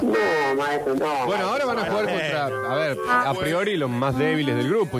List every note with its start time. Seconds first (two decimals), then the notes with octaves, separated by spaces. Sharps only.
0.13 D#4
2.46 G4 C5
2.93 F#4 A4 C5
3.09 B3 A#5
4.10 C4
4.40 D4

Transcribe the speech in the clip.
No, maestro, no. Bueno, ahora van a jugar contra, a ver, a priori los más débiles del grupo.